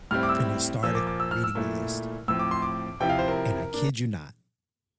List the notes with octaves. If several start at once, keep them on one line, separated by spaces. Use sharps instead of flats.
A2 G3 C4 E4 F6
D6
E6
A#2 F3 A#3 E6
D6
D6
E6
F6
E6
A#2 A3 E4
A2 F3 C4 E6
D6
C6
D6
C3 F3 C4 E4 G5
F5
C5
A#4
A#3 D4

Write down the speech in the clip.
and they started reading the list, and I kid you not,